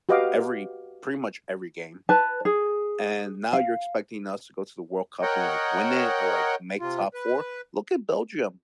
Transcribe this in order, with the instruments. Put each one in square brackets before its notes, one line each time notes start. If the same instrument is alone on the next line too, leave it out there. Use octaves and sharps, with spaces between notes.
[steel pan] F#4 G4 B4 D#5 F5 D6
[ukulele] B4 A5
G#4
F5
[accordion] A#4 C#5 D#5 F#5 G5
C3 F4
B4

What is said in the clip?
every pretty much every game. And now you're expecting us to go to the World Cup and like win it or like make top four. Look at Belgium.